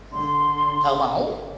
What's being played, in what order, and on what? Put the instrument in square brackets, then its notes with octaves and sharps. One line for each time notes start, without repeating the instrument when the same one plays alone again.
[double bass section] D3 [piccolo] C6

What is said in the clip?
Thờ mẫu